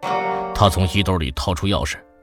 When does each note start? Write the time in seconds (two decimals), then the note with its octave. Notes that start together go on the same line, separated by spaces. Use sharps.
0.03 F#3 G3 A#3 F#4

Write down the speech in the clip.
他从衣兜里掏出钥匙，